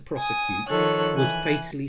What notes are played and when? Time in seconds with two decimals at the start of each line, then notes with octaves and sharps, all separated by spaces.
0.17 G#5 D#6
0.69 D#3 F3 A4 C#5 F#6
1.15 E3 G#5 F#6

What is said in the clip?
prosecute was fatally